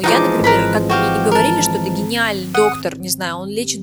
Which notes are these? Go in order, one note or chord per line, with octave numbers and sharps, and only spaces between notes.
E3 F3 G#3 D#4 F#5 D6
A#4 B4 B5
F#4 G4 F5
A#4 A5
F#5 D#6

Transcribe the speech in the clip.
я, например, как бы мне не говорили, что это гениальный доктор, не знаю, он лечит